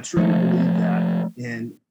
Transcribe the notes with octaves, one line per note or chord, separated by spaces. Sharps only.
F3 G#3 A3